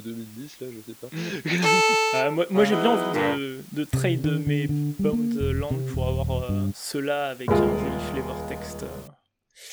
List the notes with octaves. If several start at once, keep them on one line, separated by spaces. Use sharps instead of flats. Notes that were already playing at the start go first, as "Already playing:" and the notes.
A4
C#3
E3 G#3 B3 D#4
G2 A#2
C3
D#3
D3
D3
G3
A#3
E1
C3
D#1
G2
D#1 C#2 G#3 F4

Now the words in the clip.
2010, là, je sais pas. Euh, moi, moi j'ai bien envie de, de trade mes Bound Land pour avoir euh, ceux-là avec un joli flavor text. euh.